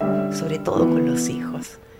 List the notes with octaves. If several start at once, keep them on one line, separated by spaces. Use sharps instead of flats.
D3 G3 C#4 E5
E3 B3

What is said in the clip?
sobre todo con los hijos.